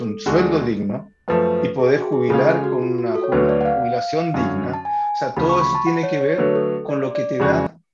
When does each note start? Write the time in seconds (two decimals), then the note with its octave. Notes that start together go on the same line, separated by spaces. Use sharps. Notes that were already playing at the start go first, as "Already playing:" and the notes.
Already playing: A4
0.26 D2 D3 G#3 D4 F#4
1.28 F#2 F3 A3 B4
1.79 G#4
1.97 F#4
2.12 G#4
2.30 C#3 G#3 C#4 F4 A4
2.46 G#4
2.64 F#4
2.82 F4
2.98 F#4
3.15 A4
3.24 C#5
3.32 D2 D3 F#3 A3 B4
3.49 D5
3.61 F#5
3.65 F5
4.34 F#2 D3 F#3 C#4
4.74 A5
4.85 G#5
5.36 D2 C#3 F3 B5
5.49 C#6
5.61 B5
5.75 A5
5.87 F#5
6.03 C#5
6.21 C#5
6.38 D3 F#3 A3 B4
6.55 A4
6.89 D5
7.15 D5
7.40 F2 C#3 G#3 C#4 F#4